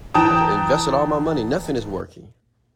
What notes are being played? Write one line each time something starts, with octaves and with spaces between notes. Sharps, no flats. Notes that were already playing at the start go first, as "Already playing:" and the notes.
E3 G5 A5 A#5 D#6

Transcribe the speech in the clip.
I invested all my money. Nothing is working.